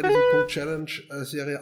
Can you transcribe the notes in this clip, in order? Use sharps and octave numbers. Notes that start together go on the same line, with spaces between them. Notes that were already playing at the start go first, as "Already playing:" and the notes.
F#4
G#4
B4